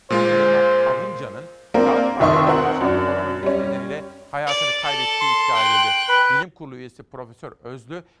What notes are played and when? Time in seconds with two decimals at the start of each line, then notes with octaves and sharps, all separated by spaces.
0.10 A#2 G#3 F4 C5
1.74 A#3 C4 D4 A#4
2.20 F1 D#3 E5 C6 C#6 D#6
2.47 C4 A#4 F#5
2.81 F#2 D4
3.43 G3 C#4
4.47 D5
4.83 A4
5.21 C6
5.54 G5 F#6
6.09 B4